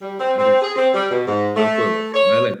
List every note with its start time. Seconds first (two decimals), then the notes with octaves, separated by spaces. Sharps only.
0.02 G3
0.20 C4
0.38 C4
0.62 G#4
0.76 C4
0.94 G3
1.11 B2
1.27 G#2
1.56 A3
2.14 C#5